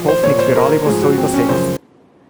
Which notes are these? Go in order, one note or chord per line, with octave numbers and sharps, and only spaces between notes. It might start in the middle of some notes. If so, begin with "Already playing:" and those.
Already playing: F3
C5
A#2 F3 C#5
C5
A#4
G#2 F3 G#4
F#4
C4
C#4
F#2 C#3 F3 C5